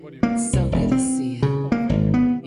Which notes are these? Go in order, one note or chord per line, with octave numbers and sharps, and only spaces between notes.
A#3
C2
E1
C4
C#3
A#3
G#1
B3